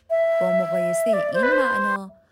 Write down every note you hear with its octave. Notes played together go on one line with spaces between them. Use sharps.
E5
E5
D5
C5
B4
C5